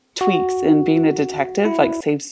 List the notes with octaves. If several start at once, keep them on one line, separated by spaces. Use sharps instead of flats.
F#4
E4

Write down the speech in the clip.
tweaks in being a detective like saves